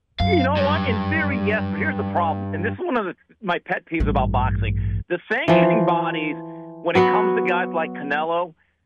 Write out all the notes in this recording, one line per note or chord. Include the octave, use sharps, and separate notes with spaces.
F#2 F5
G2
A1 G2
E3 F3
F#3 B3 F#4 B4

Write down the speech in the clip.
You know what? In theory, yes, but here's the problem, and this is one of the, my pet peeves about boxing: the sanctioning bodies, when it comes to guys like Canelo,